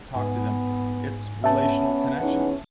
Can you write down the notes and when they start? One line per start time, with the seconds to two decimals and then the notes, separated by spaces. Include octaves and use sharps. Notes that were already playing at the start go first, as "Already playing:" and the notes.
0.14 G#2 B3 G#5
1.44 B3 C#4 E5 A5
2.20 E2 C#4 D#4 B4 F#5